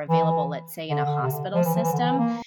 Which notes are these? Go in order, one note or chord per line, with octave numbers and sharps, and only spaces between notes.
E3
E3
D3
D3
C3
D3
F3
E3
F3
E3
D3
E3
A#3